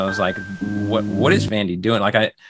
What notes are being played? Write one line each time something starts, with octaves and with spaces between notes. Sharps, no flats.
G6
G#2
G#1